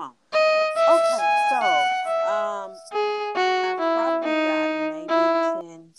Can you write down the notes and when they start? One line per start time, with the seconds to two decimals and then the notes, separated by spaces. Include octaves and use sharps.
0.33 D#5
0.76 E5
1.19 G#5
1.62 F#5
2.06 E5
2.93 G#4
3.36 F#4
3.79 E4
4.23 D#4
5.09 E4